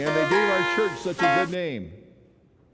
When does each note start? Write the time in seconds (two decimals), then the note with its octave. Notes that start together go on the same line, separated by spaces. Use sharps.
0.06 D#4 F4 D5 D#5
0.31 A#4 G#5 B5
1.19 C#4 F4 A4